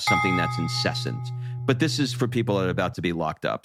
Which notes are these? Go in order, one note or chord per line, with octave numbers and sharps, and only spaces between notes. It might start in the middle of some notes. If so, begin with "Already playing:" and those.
B2 G#5 D#6 C7